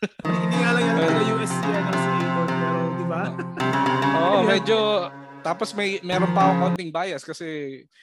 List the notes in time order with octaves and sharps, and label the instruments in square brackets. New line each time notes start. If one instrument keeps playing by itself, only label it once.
[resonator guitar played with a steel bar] D#3 [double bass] F3
[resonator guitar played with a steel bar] C#3
C#3
A#2
[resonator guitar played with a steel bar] C3 [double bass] F3
[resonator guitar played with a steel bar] C3
C#3
C3
C3
C3
C3
[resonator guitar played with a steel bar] C3 [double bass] G3
[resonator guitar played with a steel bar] C#3
C3
[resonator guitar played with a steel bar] C#3 [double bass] G3
[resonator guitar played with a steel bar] D#3 [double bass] F3
[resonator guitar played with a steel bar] C#3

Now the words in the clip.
hindi, hindi nga lang yata taga USC ano, si Aiton, pero di ba? Oo, oh, medyo tapos may meron pa akong konting bias kasi